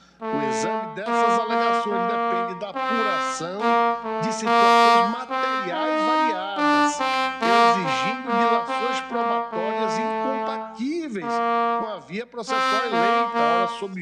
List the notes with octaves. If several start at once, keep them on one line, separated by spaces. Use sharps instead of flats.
A3
A#3
A#3
A#3
C4
A#3
A3
A#3
C4
D#4
D4
C4
A#3
C4
A#3
C4
A#3
A3
A#3
C4
A#3
A#3